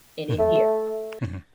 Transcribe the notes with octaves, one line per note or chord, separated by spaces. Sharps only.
A3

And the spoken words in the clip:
and in Mhm. here. Mhm.